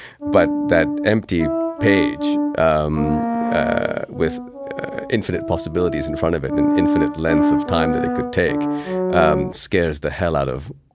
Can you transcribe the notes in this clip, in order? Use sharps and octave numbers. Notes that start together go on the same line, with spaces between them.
D4
E4
D4
D4
A#3
B3
C#4
E4
E4
D4
D4
B3
D3
F#3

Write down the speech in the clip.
But that empty page um, uh, with uh, infinite possibilities in front of it and infinite length of time that it could take um, scares the hell out of